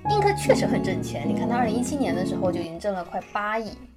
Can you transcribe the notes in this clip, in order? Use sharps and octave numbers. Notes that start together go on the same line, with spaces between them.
D2 G#5
C#3 F#3 A3 C4
A#2
F3 G#3 B3
F2
C#3 F3 A3
A2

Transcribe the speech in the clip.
映客确实很挣钱，你看它二零一七年的时候就已经挣了快八亿，